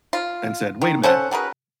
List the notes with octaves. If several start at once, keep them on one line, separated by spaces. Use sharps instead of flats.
F4
D#3
C#4 A4 C5 F#5
F#4 G#4 A#4 B4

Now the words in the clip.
and said, "Wait a minute,